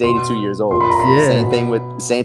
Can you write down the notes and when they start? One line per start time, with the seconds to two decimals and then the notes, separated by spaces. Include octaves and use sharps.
0.03 B2 C6
0.71 A#2 C6
0.81 B5
0.90 A#5
1.00 B5
1.39 B2